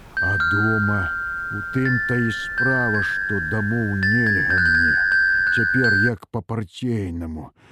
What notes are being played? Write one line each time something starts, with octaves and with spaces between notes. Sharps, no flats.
G6
F6
A6
G6
G#6
A6
G#6
G6
F#6
G6
G#6
G6
F#6
G6